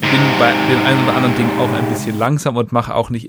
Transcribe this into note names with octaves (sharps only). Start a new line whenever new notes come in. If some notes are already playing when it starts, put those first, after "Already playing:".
G#2 C3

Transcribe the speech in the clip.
Bin bei den ein oder anderen Dingen auch ein bisschen langsam und mache auch nicht